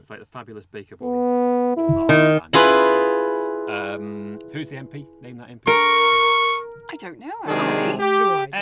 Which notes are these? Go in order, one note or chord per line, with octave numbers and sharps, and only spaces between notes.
B3
E4
D#3
E4 F4 G#4 B4
A#4 C#6
C3 D#3 F#3 G#3 D4 G#4
G4